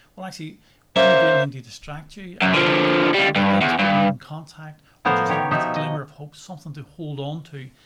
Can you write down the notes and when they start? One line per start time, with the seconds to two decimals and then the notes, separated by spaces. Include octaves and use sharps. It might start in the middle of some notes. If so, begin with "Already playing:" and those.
0.96 A#3 C#4 C5 E5
2.42 F#2
2.54 D3 F3
3.14 C#2 G3
3.36 G2
3.61 E2
3.79 G2
5.05 A2 F3 B3 A#4 C5 C#5
5.29 D#3 G4 C#5
5.51 B2 F3 D#4 E5
5.76 D#5